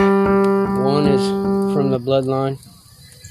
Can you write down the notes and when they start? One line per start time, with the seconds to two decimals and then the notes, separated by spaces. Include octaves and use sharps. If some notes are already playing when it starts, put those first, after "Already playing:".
Already playing: G3
0.26 G3
0.65 G3
1.05 G3
1.44 G3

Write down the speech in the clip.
One is from the bloodline